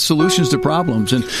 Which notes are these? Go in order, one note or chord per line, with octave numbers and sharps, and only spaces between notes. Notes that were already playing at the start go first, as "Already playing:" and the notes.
F#4